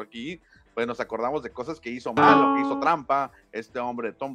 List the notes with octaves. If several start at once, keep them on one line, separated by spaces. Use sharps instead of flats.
D3
D4
C#4